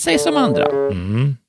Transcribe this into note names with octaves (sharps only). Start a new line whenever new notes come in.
D3
D3
D3
C#3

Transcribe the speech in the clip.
sig som andra. Mm.